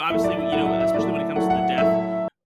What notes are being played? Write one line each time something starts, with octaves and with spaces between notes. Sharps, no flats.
A2 F#3 A3 E5
D5
E5
A2 F#3 A3 F#5
E5
E5
A2 F#3 A3 D5
A2 F#3 A3 F#5
F#5
A2 F#3 A3 E5